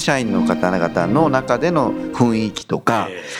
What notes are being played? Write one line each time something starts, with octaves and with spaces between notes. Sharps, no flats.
F3 A#3 D#4 D#5 G5
D#5 G5
C3 G3 D#4 C5 F5
C5
F3 C4 D#4 C5
A#4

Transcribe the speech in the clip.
社員の方々の中での雰囲気とかえ